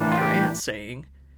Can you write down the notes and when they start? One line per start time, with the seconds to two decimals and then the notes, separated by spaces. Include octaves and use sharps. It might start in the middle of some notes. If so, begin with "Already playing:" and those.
Already playing: A2 E3 A#3 D4
0.12 F4
0.18 G4